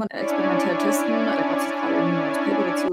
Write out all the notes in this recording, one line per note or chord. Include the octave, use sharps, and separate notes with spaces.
C#4 D4 E4 C#5 D5 G#5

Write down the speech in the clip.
man experimentell testen. Da gab es jetzt gerade irgendwie ein neues Paper dazu